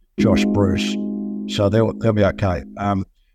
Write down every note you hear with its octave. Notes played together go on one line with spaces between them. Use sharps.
G#3 C4 D#4 F4 F#4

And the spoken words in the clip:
Josh Bruce. So they'll, they'll be okay. Um,